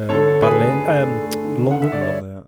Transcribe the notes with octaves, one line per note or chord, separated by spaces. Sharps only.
D3 A4 C#5
D4
G#4 B4
A3
A3
D4
A3
D3
D3 F#5
E5
D4 D5
C#5